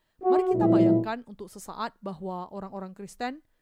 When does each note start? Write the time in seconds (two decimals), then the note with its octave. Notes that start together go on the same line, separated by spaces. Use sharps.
0.23 F#4
0.52 B1 A#2 F3 G#3 E4